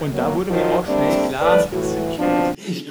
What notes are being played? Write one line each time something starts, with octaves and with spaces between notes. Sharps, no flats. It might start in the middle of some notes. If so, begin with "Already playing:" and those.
B2 F#3 A#3
D#3 F3 F#3 F4 C5 D#5
D3 G3 A3 A#3 C4 D4
D#2 A2 B4 D5
A2 E3 F#4
B2 F3 C4 D4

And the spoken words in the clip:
Und da wurde mir auch schnell klar. Der Security.